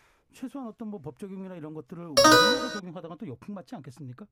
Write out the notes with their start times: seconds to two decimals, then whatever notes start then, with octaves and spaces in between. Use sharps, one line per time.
2.17 C#5
2.25 D#4
2.32 B4